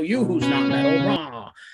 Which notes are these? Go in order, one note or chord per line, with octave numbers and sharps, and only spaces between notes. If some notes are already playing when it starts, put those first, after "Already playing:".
B2
C#4 B4
C#3 C#4
C#3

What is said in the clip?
you who's not metal." Rah.